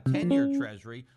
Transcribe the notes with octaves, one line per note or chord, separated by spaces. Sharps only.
C3
D4
F3
C#4